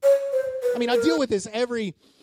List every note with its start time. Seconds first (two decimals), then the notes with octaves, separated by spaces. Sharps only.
0.03 C#5
0.32 C5
0.63 B4
0.92 B4
0.96 A#4